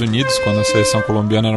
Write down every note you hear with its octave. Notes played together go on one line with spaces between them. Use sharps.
C5